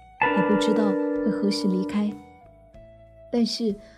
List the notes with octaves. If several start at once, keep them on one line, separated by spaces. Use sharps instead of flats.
D4 A#4 B4 A5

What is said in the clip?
也不知道会何时离开。但是，